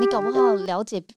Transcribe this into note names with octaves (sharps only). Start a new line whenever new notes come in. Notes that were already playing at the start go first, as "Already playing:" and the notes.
Already playing: G4
G4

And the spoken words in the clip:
你搞不好了解